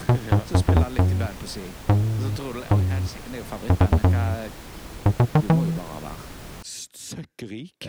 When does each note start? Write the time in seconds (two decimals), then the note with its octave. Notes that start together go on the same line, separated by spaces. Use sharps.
0.09 B2
0.32 G#2
0.54 F#2
0.68 F#2
0.76 E2
0.99 F#2
1.89 G#2
2.03 A2
2.17 G#2
2.71 G#2
2.80 F#2
3.70 F#2
3.81 F#2
3.92 E2
4.04 F#2
5.06 G#2
5.20 B2
5.35 D#3
5.50 E3